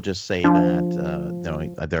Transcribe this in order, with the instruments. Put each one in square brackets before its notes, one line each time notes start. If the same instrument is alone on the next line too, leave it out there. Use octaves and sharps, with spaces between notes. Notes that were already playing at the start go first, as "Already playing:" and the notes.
[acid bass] F3 [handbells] D4